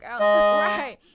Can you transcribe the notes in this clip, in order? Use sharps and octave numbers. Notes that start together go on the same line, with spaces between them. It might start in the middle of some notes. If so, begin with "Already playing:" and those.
G#3 D#5